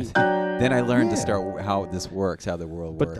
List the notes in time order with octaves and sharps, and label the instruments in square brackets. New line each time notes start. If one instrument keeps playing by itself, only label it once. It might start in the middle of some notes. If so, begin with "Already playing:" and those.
[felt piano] F#3 D4 G5 A#5 F#6 G6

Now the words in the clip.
it's- then I learned to start w- how this works, how the world But works.